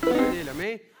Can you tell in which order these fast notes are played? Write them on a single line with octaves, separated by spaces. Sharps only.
E4 B4 B3 D#4 C4